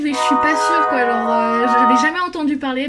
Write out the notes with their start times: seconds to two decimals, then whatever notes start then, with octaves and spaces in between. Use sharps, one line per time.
0.10 B3 D#4 F#4 B4 D#5
0.47 D#4 G#4 B4 D#5 F#5
0.85 G#3 B3 F#4 B4 D#5
1.23 D#4 F#4 A#4 D#5
1.60 F#4 A#4 D#5 F#5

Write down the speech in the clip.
mais je suis pas sûre quoi. Genre euh, j'avais jamais entendu parler.